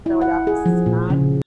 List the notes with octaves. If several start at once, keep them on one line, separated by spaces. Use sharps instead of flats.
E4
F#5
G#4
F3
A#2
C#3